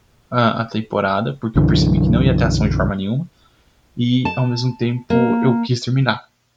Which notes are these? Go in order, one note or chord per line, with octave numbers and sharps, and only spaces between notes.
B1 F#2 D3 E3
A5
A#3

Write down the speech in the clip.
a, a temporada, porque eu percebi que não ia ter ação de forma nenhuma. E ao mesmo tempo eu quis terminar.